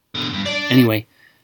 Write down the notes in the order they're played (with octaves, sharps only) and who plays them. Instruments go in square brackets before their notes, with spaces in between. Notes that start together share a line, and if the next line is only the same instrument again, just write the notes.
[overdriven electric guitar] B2 D3
G2
[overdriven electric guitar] D4 [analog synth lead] D5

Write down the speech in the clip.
Anyway,